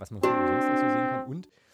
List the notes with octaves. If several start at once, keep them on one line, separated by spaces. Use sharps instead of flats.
C4 D4 F#4